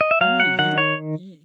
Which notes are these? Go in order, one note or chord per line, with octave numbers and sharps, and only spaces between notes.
D#5
E5
F#3 F5
F#5
D#3 F#5
C#5